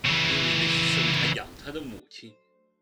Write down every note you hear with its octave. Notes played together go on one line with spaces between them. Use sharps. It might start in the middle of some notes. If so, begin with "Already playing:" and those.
C#3 E3